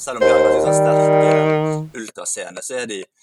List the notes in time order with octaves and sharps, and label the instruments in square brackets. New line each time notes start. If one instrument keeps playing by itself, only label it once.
[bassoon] D#2 [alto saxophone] C5
[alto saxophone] D#3 [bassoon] G3